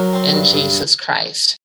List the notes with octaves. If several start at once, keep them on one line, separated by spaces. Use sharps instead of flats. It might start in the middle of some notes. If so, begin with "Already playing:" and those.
Already playing: F#3 A#4
C4
G2
G2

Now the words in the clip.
in Jesus Christ.